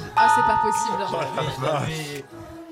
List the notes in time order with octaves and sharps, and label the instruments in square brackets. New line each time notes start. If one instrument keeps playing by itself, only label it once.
[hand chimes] A5 A#5 D#6 F#6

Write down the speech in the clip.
Oh, c'est pas possible. Oh vache.